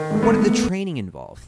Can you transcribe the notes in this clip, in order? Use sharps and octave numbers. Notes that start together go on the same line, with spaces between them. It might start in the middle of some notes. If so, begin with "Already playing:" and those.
Already playing: D#3
G#3
A3
B3
G#3
A3